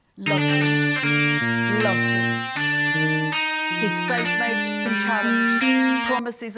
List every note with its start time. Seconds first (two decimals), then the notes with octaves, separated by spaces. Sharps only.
0.27 D3 D#4
0.39 D4
0.49 C4
0.61 D4
0.96 C4
1.03 D3 A#3
1.41 A#2
1.80 C4
2.56 D3 D4
2.94 D#3
3.32 D#4
3.71 F3
4.08 D4
4.18 D#4
4.25 D4
4.47 G#3
4.86 G3
5.23 A#3
5.61 A#3 C4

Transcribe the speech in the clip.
loved him, loved him. His faith may have been challenged, promises